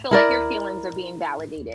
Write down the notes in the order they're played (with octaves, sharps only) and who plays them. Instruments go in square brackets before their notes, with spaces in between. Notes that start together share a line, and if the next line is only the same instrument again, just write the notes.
[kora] E4 A#4 D5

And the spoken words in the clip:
feel like your feelings are being validated